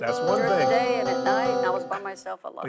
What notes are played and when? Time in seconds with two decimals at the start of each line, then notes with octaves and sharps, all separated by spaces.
0.07 B3 D4
0.27 C3 C4
0.47 G3 D4
0.60 C4
0.66 C3
0.73 B3
0.86 B3
1.06 C3 C4
1.26 G3 C4
1.45 C3 B3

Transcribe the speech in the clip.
That's one thing. during thing. the day and at night. And I was by myself a lot.